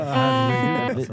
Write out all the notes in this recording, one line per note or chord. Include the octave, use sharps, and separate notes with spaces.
C4
B3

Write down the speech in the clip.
Ja, herregud. Men vi, Alltså.